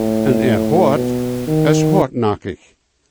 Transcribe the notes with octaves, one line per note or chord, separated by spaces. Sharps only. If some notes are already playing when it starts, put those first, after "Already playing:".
Already playing: A2
B2
D#3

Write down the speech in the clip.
en er hoort, es hardnackig.